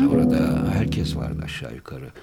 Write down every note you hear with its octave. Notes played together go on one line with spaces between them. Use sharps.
D#1 C#2 C#3 B3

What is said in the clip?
Hı hı. Orada herkes vardı aşağı yukarı.